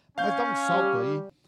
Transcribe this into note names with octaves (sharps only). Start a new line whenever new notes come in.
C#4 F5 G6
G3